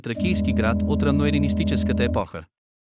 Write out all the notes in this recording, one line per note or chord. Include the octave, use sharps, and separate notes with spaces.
E2 G2 G3 G#3